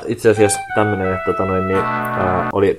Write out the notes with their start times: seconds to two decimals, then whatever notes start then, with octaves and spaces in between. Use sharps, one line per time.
0.36 G5
0.69 F#5
1.04 E5
1.72 B2 A3 D4